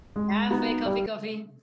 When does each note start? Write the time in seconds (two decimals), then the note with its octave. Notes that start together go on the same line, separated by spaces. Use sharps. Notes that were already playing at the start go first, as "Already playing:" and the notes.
0.16 G#3
0.50 B3 D#4 F#4
0.85 G3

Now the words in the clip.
Café, coffee, coffee.